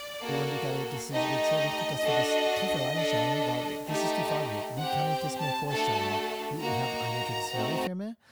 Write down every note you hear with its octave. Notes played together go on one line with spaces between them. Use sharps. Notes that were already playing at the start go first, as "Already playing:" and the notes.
Already playing: D5
A#3 F#4 A4
A3 D#4 G4 D#5
D4 F#4 A4
D4 A4
A3 D#4 G4
C4 G4 F#5
G5
A5
A3 D4 F#4 A4 A5
A#3 D#4 F#4 A#5
A3 C4 D#4 F#4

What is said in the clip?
Und ich glaube, das wird sehr wichtig, dass wir das tiefer reinschauen, weil das ist die Frage, wie kann ich das mir vorstellen? Ich habe eine traditionelle Firma